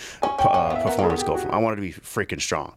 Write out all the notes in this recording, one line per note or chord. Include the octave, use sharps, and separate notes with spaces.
C#4 G#5
C#4 G5
C#4 F#5
B3 F5
E5
B3 A#4
A#3 G#4
B3
G4
F#4